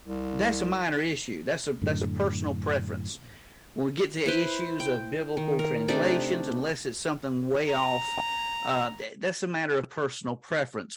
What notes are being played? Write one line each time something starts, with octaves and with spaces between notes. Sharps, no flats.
C2
F#2 A2 D3
E4 B4 C5
G5
D#3
A#4
C3 A3 D4 D#4
A#5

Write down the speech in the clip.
that's a minor issue. That's a that's a personal preference. When we get to issues of biblical translations, unless it's something way off, uh, that's a matter of personal preference.